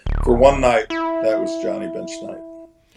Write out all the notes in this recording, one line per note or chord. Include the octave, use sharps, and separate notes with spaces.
D1
E4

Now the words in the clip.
for one night, that was Johnny Bench night.